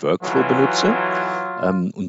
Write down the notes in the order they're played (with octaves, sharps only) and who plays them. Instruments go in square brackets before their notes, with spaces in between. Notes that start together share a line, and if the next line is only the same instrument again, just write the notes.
[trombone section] B1 E3 [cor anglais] F#3 [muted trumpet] F4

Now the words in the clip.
Workflow benutze. Ähm, und